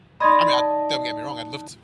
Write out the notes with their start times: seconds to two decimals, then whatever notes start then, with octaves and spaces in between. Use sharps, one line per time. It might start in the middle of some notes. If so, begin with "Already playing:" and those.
0.20 D#4 D5 D#5 B5 C6 G#6
0.53 A5